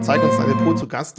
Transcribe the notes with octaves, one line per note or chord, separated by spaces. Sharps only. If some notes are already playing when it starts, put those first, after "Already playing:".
Already playing: A2 F#3 A#3
C5
C5